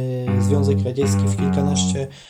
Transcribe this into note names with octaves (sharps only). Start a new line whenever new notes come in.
G2
G2
F#2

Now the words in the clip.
y, Związek Radziecki w kilkanaście